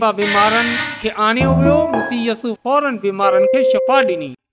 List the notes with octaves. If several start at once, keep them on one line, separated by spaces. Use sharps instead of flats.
D4 D#4
E2
E4
G#5
C5